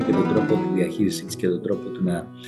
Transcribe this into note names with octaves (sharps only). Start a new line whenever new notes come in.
C4
G3
B3
D3
F#3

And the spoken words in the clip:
και τον τρόπο τη διαχείρισης και τον τρόπο του να,